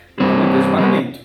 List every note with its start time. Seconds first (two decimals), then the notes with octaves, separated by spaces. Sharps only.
0.20 G2 G3 C4
0.78 G3 C4